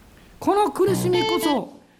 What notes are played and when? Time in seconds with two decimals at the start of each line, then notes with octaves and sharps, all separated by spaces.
0.88 B1
1.14 A4
1.43 E4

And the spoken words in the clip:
この苦しみこそ、